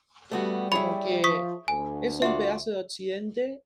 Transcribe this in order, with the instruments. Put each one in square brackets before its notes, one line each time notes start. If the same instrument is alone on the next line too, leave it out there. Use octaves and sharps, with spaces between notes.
[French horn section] G3 [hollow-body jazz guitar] A3 B3 F#4
[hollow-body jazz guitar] E4 G#4 C#5 [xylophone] B5
[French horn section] F3 [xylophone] C#6 D#6 B6
[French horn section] D2 [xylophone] G#5
[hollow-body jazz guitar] F4 F#4 D5 [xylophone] E5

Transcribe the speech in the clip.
Como que es un pedazo de Occidente